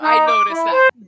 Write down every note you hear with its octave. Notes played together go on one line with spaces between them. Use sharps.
D#4
D6
E4
C5